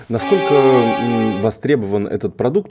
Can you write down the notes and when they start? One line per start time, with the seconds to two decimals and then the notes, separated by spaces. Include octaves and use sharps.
0.19 C#4 G4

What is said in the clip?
Насколько востребован этот продукт?